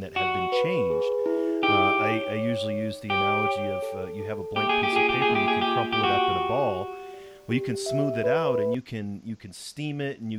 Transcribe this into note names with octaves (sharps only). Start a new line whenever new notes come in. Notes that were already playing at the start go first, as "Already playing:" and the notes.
Already playing: G4
F#4 D5
B4
G#4
E4
D#4 G4
C#5
C#5
D#4
G4 C#5
C#5
A4
A4
A#3 G4
G#4
G4
F4 G#4
G4
G#4
A#3
G4
G#4
G4
F4
G4
F#4 G4
G4
G4
D5
G4
E5
B4